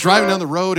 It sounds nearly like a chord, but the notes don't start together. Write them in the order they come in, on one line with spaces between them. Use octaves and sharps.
C5 G4 F5 C#4 E4